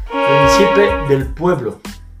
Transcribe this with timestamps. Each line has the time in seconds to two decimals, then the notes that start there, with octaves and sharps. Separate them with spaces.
0.12 C#4 A#4